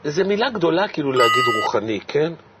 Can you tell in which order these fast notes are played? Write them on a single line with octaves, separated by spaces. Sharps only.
D#6 B6 F7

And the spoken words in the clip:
זו מילה גדולה כאילו להגיד רוחני, כן?